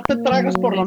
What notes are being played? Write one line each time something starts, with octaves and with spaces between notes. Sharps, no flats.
A#3
F#3